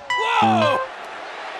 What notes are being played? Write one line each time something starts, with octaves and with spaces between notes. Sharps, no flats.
B5
A2
C5